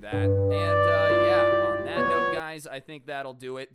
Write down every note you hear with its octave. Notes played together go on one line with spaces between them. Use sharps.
G2
D5
E4 F4
G4
B3 C#5 G#6